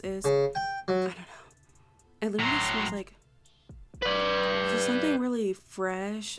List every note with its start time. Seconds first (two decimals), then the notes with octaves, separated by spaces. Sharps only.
0.24 C#3
0.55 G5
0.88 F#3
2.40 A2 F#3 A#5 C6
4.03 B4 D5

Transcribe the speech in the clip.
is I don't know it literally smells like just something really fresh